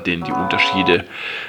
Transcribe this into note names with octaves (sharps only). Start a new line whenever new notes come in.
F#3
B3
C#3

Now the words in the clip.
denen die Unterschiede,